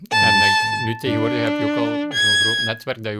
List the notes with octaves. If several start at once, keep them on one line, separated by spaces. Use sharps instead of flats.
A5
D4
G#6